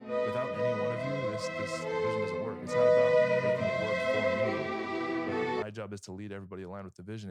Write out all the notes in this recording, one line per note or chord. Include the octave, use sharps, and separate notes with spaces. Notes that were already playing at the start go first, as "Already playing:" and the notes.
Already playing: B2 A3 C4
B4 D#5
D#3 G3 B3 B4 D#5
C5 E5
E3 B3 C5 E5
A4 C5
D#3 F#3 B3
B4 D#5
C3 F#3 A3
C5 E5
B2 A3 C4
E4 G4
C3 F#3 B3
F#4 A4